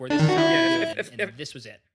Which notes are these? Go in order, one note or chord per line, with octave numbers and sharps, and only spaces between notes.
D4
D#3
F#4
E4